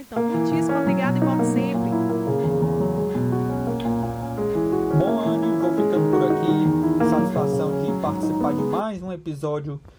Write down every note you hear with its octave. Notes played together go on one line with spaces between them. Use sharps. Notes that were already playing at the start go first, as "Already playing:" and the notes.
A#3
E3
E3
C#4
F#3
B2
D#4
A#3
F#3
A#2
E4
A#3
C#3
E2
E2
F#3
G#3
B2
F#4
C#4
A#3
A#2
A#2
C#4
G#3
E3
F#4
C#4
A#3
E3
E4
C#4
G#3
D#3
F#4
D#4
D#3
E2
E4
A#3
F#3
C#3
C#3
C#4
F#3
G#2
D#4
B3
G#3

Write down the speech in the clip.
Então, muitíssimo obrigado e volte sempre. Bom, Anne, vou ficando por aqui. Satisfação de participar de mais um episódio